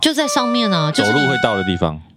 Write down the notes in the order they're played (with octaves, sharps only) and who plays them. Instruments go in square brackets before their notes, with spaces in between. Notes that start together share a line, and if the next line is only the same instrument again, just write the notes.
[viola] D5
F#5